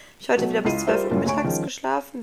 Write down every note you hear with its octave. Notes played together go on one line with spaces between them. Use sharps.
B1 F#3 A3
C#2 E4 F4 C7 D#7
G3 F4 A#4 C5 D5 E5
F#1 F#2 A2 C#4 F4
D2 C#5 G#5 C#6 D7
D#3 F3 G#3 C#4